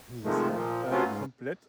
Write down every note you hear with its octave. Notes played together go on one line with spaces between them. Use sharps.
C3 D#3 F3 G#3 A3
A#2 F3
F#3 A3 B3 C#4 F4
G#2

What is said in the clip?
auch nie gesehen. Äh, komplett.